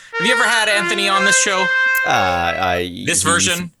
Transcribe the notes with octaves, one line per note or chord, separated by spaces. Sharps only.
A#4
F#6
F4
C5
C5
C#5
E5